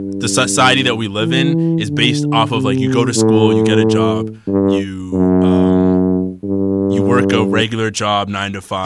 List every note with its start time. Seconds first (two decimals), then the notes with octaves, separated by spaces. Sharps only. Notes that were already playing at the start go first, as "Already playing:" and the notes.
Already playing: G2
1.20 E3
1.86 D3
2.51 C3
3.16 A2
4.47 G2
5.13 F#2
6.43 G2